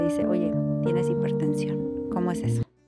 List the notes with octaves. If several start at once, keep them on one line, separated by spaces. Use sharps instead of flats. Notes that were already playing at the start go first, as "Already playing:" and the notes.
Already playing: D4 D5
A3
D3
A#3 A#4
G3
D4
C4
A3
A#2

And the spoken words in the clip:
dice, oye, tienes hipertensión. ¿Cómo es eso?